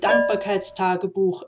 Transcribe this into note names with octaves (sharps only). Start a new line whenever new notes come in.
D5 D#5 B5